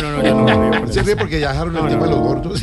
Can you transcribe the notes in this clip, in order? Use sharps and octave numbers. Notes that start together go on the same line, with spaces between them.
D#3 A3 C4
D#3 A3 D4 F4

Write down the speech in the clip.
No, no, no, yo no me río. con Se ríe porque ya dejaron el No, tema no, de no. los gordos.